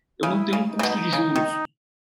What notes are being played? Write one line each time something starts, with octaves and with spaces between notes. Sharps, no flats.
C#3 E4
C#3
D#4
C#3
B2
C#3
D#3